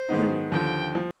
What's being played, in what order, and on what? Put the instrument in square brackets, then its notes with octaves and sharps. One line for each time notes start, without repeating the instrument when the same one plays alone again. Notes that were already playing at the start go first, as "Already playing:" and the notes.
Already playing: [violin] C5
[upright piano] G#2 D#3 G#3 B3 D#4
[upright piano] D#2 D3 F3 [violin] G5
[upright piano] F3